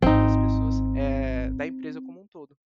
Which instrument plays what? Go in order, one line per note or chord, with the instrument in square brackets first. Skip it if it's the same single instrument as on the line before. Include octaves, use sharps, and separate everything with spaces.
[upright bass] G#1 [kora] C4 D#4